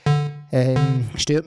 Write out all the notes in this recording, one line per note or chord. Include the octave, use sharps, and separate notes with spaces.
D3
D3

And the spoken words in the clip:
ähm, stört